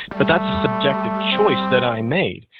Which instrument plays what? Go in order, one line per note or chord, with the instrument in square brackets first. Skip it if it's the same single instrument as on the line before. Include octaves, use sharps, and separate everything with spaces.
[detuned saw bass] G3 [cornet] A3
[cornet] C4